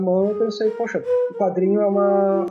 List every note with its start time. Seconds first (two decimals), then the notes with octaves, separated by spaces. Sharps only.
0.22 G#4
0.64 A#4
1.05 B4
1.33 A#4
1.61 F4
1.89 F#4
2.30 F4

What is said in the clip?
mão, eu pensei, poxa, o quadrinho é uma